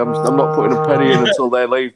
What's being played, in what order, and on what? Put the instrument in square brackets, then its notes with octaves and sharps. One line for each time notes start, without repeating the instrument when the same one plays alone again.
[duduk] D#3